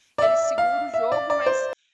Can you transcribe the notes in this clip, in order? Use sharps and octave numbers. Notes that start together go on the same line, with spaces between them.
D5
E5
F5
E5
D5
D5
C5